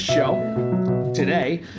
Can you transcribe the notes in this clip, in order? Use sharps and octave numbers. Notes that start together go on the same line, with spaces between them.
B2 E5
B2
A3
B2
F#3
B2
B2
F#3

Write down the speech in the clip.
show today